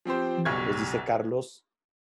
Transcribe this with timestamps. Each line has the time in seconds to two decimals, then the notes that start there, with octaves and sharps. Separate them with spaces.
0.05 F3 C4 G4 C5
0.45 F#1 B1 G3 C#6 G#6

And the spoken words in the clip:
Mm. Entonces, dice Carlos,